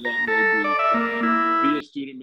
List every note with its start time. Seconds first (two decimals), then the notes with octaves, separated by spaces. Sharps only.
0.05 A#5
0.28 A4
0.64 D5
0.79 E5
0.94 A#3
1.23 E4